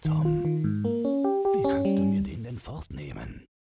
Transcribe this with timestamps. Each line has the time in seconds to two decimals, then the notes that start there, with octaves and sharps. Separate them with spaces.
0.05 D#3
0.25 F4
0.45 D#3
0.64 G#2
0.85 A#3
1.05 C#4
1.24 G4
1.45 G4
1.64 C#4
1.85 G3